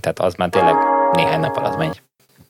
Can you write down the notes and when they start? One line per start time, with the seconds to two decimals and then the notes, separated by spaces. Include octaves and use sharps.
0.53 A#3 C#4 D#4 G#4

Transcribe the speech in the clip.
Tehát az már tényleg néhány nap alatt megy.